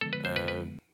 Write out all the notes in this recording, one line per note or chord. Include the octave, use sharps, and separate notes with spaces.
D3 F3 G#3 B3 A4
B4
C5
B4
B4